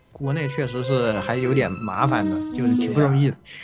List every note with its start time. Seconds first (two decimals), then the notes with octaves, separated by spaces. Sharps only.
0.22 B4
0.74 C5
1.18 E6
1.92 D#4
2.50 B3